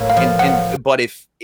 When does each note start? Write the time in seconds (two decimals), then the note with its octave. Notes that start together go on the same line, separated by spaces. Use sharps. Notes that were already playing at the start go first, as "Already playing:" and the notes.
Already playing: A2 A#3
0.10 F5
0.17 F3
0.39 F3 F#5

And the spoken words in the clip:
And and but if